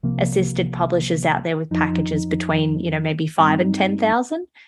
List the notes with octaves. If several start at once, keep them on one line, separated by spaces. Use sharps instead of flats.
C2 C3 F3 A#3
F2 F3 D#4
G2 G3 C4 D#4